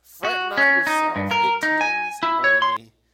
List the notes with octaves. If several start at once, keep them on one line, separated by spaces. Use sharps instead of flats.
F#4
C#4
D#4
G2
A#4
D#4
G#5
E4
C#5
C6